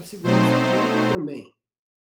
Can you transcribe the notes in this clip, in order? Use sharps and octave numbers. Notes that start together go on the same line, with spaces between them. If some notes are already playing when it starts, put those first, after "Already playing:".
B2 F#3 A3 C4 D#4 C5
C5